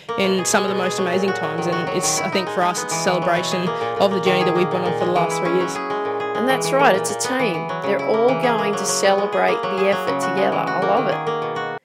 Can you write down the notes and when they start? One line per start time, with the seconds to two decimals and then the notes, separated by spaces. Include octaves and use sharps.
0.09 A#3
0.23 B2
0.38 G#4
0.53 G#3
0.68 B2
0.83 G#4
0.98 F#3
1.13 A#2
1.28 F#4
1.43 F#3
1.58 D#3
1.72 F#4
1.87 F#3
2.03 D#3
2.17 E4
2.32 D#4
2.47 G#3
2.61 G#3
2.77 B3
2.91 E3
3.07 E3
3.22 F#3
3.36 B2
3.51 G#4
3.66 A#3
3.81 A#2
3.96 A#2
4.11 A#3
4.26 D#3
4.41 G#4
4.55 A#3
4.71 A#2
4.85 A#2
5.00 G#3
5.16 E3
5.31 E4
5.45 C#4
5.60 F#3
5.75 G#4
5.90 G#3
6.05 A#2
6.20 G#4
6.35 G#3
6.49 E3
6.64 E3
6.79 A#3
6.94 A#2
7.09 A#2
7.24 B3
7.39 E3
7.54 E3
7.69 F#3
7.83 C#3
7.99 E4
8.13 A#3
8.28 E3
8.43 G#4
8.58 A#3
8.73 F#3
8.88 F#3
9.03 B3
9.18 G#3
9.32 G#4
9.48 A#3
9.63 F#3
9.77 G#4
9.92 F#3
10.07 C#3
10.22 F#4
10.37 G#3
10.52 E3
10.67 F#4
10.82 A#3
10.97 D#3
11.12 G#4
11.27 A#3
11.42 B2
11.56 F#4